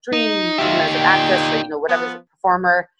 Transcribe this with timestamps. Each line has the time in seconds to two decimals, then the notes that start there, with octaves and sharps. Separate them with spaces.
0.13 D#4
0.58 G#2 D#4 F4 G4 E5
0.93 A#2 G5
1.88 F3 B3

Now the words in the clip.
dream, even as an actress, like you know, whatever as a performer.